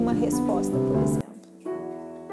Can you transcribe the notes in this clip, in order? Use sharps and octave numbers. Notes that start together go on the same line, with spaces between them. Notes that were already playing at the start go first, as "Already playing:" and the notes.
Already playing: F2 D3 F3 G3
D3
B3
G3
C3
D2